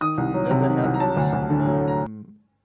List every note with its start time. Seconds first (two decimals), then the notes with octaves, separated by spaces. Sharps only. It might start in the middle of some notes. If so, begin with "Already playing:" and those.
0.01 D#3 D#6
0.18 C2
0.34 F#3
0.51 C3
0.68 D#3
0.84 C2
0.94 A#5
1.00 F#3 A5
1.17 D2
1.33 D2
1.50 D3
1.66 F#3
1.88 A#5